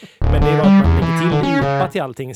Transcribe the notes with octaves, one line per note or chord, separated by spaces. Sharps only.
D1
D3
G3
E2
E3
D3
C#4
C#3